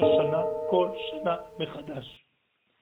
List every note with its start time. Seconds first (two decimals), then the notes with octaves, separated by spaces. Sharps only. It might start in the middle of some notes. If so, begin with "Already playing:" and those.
0.02 A4 A#4 D#5